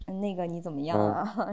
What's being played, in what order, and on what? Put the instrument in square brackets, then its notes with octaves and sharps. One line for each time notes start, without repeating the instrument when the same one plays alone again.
[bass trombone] G#2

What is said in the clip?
：“那个你怎么样啊？”